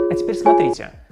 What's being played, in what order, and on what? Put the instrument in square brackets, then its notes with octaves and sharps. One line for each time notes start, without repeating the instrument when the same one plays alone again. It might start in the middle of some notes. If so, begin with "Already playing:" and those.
Already playing: [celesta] F4 G#4 C#5
F4 G#4 C#5 G#5